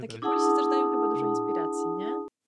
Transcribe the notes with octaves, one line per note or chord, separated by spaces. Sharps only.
D4 E4 G#4 F#5 A5 D#6